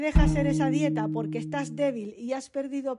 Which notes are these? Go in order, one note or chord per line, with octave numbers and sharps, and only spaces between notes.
D#3 D#4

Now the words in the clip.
deja hacer esa dieta porque estás débil y has perdido